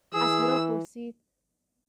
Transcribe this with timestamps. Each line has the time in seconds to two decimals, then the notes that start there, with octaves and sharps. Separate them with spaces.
0.13 E3 G#4 E6